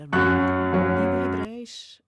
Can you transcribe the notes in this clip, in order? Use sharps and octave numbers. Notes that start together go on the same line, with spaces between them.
F#2 F#3 C#4 C#6 F#6
F#2 F#3 C#4